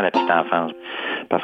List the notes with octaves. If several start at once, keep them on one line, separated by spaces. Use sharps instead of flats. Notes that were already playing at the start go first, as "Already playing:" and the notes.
C4 F4 A5 A#5